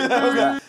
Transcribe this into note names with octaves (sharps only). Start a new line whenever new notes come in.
C#4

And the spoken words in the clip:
da.